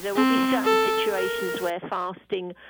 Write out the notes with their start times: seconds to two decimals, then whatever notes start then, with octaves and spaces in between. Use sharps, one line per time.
0.16 C4
0.64 A4
1.14 A#4